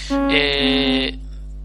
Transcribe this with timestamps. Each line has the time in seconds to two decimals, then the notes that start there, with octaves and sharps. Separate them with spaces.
0.10 C#4
0.58 C4